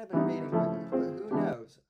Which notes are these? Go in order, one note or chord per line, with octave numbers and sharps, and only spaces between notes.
E3 G3 B3 D#4
C#3 F3 A3 C#4 E4
C4 F4 G#4 C5
E3 G#3 B3 D4 G4